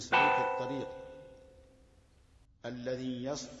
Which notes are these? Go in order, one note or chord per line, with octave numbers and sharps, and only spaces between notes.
B4 C5 F#5 G5 A5 B5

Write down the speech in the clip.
سلوك الطريق الذي